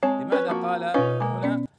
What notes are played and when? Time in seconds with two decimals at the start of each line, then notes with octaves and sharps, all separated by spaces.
0.03 G#3 C4 C#5 A5
0.32 C#4 B4
0.48 F3 A#3 F#4
0.94 B2 C#4 D#4 F4 B4
1.20 G#3 A#3
1.43 B3 C#4 D5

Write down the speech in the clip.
لماذا قال هنا